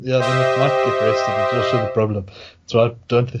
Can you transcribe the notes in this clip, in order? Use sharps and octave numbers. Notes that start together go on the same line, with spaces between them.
G4 C5 D#5 E5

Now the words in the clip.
Yeah, they might get rested, which is also the problem. So I don't.